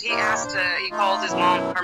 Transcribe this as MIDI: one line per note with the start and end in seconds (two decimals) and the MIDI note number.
0.09 0.43 58
0.09 0.43 63
0.09 0.43 64
0.09 0.43 67
0.09 0.43 70
0.09 0.43 73
0.43 0.72 62
0.43 0.72 72
0.73 0.86 72
0.73 0.86 85
0.90 1.25 57
0.90 1.25 63
0.90 1.25 65
1.27 1.71 42
1.27 1.71 47
1.27 1.71 52
1.27 1.71 54
1.27 1.71 64